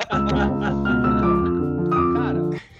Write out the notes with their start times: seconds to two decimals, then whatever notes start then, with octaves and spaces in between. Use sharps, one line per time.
0.12 C#2 E6
0.31 C#2
0.49 C#2
0.67 C#2
0.85 B2 F6
1.04 C#2 E6
1.23 F3 D6
1.41 F2
1.60 D3
1.78 F3
1.92 D#6
1.96 F2 D6
2.15 D3
2.33 F3